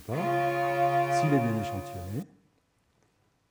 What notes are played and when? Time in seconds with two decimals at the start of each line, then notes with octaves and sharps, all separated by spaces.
0.11 C#3 F4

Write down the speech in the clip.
pas, s'il est bien échantillonné,